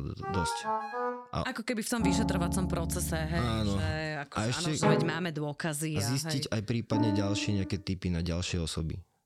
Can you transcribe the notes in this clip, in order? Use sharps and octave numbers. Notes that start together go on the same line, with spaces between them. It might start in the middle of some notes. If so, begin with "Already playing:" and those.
G4
A#4
G#5
A3
G#5
B3
F1 D2 F3 C#4
B2 D3 G#3 G#4
D4 D#4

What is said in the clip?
d- dosť. ako keby v tom vyšetrovacom procese, hej, Áno. že, ako, A áno, ešte- že veď máme dôkazy. A zistiť hej. aj prípadne ďalšie nejaké typy na ďalšie osoby.